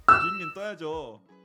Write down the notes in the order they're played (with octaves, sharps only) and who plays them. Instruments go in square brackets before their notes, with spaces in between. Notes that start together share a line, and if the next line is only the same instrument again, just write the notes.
[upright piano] E6